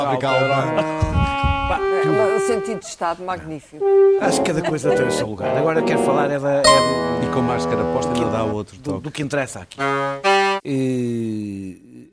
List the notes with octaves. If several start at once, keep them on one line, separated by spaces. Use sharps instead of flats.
F5
D#3
C#4
G4
G4
D2 A2 C#3 F#3 C4 C#4
F3
D#2 G3 B4
D#2 C3
A#2 E3 F#3 G3 A#3 B3
E2 E3 D#5 C6
C#3
G3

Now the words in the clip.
fábrica à. Europa. Pá, É, o sentido de Estado magnífico. Acho que cada coisa tem o seu lugar. Agora quero falar é, da- é do, do- E com máscara posta ainda que- dá outro do, toque. do que interessa aqui. Eh,